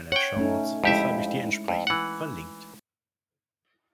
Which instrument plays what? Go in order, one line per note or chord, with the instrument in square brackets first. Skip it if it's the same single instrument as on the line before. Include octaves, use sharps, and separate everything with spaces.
[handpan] C#5 [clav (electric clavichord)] F#5 G5
[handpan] A3 C#4 D#4
[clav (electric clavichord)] F2 G4 E5 [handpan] G#3 E4
[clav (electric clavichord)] F2
E3 F#5